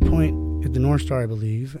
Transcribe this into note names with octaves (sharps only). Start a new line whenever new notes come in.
D#2 D#3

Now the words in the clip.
point at the North Star, I believe,